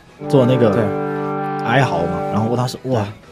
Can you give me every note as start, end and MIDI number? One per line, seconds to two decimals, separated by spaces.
0.20 2.77 50
0.20 2.77 55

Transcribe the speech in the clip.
做那个，哀嚎嘛。然后我当时哇，